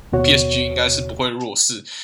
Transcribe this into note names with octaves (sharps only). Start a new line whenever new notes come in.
D#2 B2 F#4 C#5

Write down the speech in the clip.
PSG 应该是不会弱势